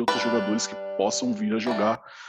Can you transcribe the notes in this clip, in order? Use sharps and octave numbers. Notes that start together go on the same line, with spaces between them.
G3 D4 B4
E3 G3 D4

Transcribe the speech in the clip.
outros jogadores que possam vir a jogar